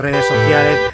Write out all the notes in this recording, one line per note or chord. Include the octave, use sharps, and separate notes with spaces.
G4 B4
A2